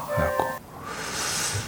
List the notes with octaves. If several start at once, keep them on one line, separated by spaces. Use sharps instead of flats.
G4 C5 D5 A#5